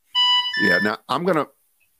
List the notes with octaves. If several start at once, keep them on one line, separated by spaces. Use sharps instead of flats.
B5
A6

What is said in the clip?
Yeah. Now I'm gonna